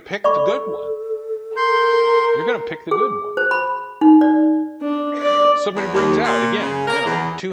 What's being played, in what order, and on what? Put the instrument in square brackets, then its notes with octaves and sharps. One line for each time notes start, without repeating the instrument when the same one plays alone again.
[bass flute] A4 [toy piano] D5 B5 C#6
[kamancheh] A#4 [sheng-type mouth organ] C6 G6
[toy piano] G#4
C5
B5
D#4
D5
[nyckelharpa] D4
D5
[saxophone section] E2
D#2
A#2
C#3
A#4
E2